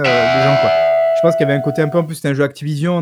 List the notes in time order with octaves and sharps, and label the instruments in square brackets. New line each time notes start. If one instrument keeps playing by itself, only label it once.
[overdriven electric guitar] E5 F#5